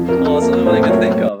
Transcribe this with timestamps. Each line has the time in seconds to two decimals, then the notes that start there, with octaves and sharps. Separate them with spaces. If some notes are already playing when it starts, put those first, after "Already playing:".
Already playing: F2 F3
0.09 A#4
0.17 F2
0.25 A4
0.41 A#3 A#4
0.66 A2 A4 C5
0.90 F#3 A#4 C#5